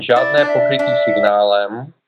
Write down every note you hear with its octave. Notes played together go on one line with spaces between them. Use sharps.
E4 D5
D4
E5
D4 E5